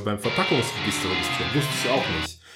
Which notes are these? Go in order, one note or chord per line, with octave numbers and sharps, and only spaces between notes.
C#3 A#4
D3 F#3
F4 G#4
C3
G3 B3
D#3 F#5